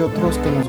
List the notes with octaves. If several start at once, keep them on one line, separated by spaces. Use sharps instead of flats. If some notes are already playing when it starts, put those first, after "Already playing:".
Already playing: A4
D3 G#3 B3